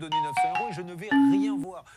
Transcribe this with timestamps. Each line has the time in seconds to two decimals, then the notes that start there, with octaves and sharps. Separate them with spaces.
0.12 A#5
0.37 F#5
0.55 G#5
1.11 C#4